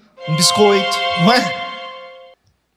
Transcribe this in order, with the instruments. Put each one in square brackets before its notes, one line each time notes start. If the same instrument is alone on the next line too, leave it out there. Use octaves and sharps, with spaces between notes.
[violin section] C5 F5 C6 C#6